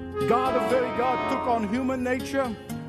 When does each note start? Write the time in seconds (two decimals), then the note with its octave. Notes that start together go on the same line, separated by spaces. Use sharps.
0.15 G#4
0.46 A#2 F#3 A3 E4
0.79 D#4
1.11 D3 F#3 A3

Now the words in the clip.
God of very God, took on human nature,